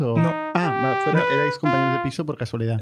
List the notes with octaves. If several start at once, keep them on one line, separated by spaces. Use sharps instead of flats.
D#4
G4
B4
F4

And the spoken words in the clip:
O? No. Ah, va, fuera, No. erais compañeros de piso por casualidad.